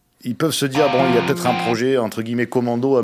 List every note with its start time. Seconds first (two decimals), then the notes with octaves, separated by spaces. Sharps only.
0.75 D2 C3 F5
0.99 F3
1.45 D#3 C4 F#5